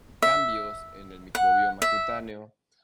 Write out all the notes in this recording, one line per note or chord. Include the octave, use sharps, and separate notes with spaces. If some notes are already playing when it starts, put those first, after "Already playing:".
E5
F#5
E5